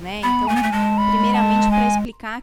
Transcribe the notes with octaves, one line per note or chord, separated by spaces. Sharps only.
B3 B5
A3 G#5
B3
A3
G#3 A5
B5
A5
G#5